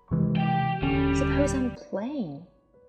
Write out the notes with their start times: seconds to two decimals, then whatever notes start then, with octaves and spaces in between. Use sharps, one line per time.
0.11 C3 E3 G#3
0.36 G4 G5
0.82 D#1 D3 G3 C#4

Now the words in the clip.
Suppose I'm plain,